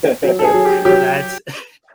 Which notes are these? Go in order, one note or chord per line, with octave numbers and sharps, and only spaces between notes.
F#3
A4
G#4
F#3
G4
F#3 G4